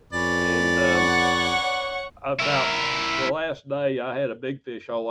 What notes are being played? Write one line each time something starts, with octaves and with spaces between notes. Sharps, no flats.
F2 C#4 B4 D5 A6
C#5 F#5 C#6
E4 A#4